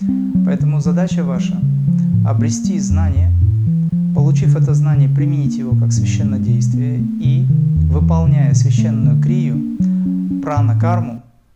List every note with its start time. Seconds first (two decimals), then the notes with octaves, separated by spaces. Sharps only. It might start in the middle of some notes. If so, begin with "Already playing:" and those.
Already playing: G3
0.09 C4
0.35 F#3
0.60 D3
0.85 F3
1.11 F3
1.36 G3
1.62 C#3
1.88 F3
2.13 A2
2.39 A#3
2.64 G3
2.90 F2
3.16 F2
3.41 A2
3.67 E3
3.92 F3
4.18 C#3
4.43 D3
4.69 D3
4.94 C#3
5.20 D4
5.46 A#3
5.71 A#2
5.97 G2
6.22 G#3
6.48 B2
6.73 B3
6.99 A3
7.25 C3
7.50 D#3
7.76 E2
8.01 E3
8.26 C#3
8.52 A#2
8.78 A3
9.03 D3
9.28 A#3
9.54 D4
9.80 F#3
10.06 C#4
10.31 C#4
10.56 A2
10.82 A#3